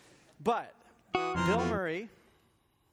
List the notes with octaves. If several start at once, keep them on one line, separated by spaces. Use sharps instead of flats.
E3 F#4 D#6
F2 E3 F3 A#5 C6 F6
A3 F4 F#4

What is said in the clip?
But Bill Murray